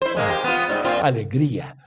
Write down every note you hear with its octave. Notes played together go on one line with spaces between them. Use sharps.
E4 C5
G#3 A#3
G4
B3 F4
G#2 G3
A#2 C4 F4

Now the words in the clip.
paz, alegría,